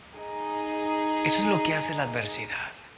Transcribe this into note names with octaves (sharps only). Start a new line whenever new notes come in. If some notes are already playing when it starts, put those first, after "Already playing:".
D#4 G#4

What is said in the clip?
Eso es lo que hace la adversidad.